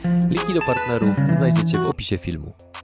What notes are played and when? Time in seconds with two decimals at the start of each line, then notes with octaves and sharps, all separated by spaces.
0.04 F3
0.37 G#4
0.61 A5
0.77 B4
1.02 G3
1.17 C#3
1.29 E3
1.74 F#4